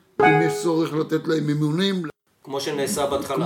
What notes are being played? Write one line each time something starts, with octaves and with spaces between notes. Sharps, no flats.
G#4 F#5